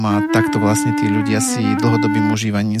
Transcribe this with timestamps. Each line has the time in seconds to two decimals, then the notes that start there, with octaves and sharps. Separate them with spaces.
0.09 D#4
0.28 E4
0.46 D4
1.21 C#4
1.35 C4
1.48 B3
1.62 C4
1.77 D#4
1.82 D4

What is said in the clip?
a takto vlastne tí ľudia si dlhodobým užívaním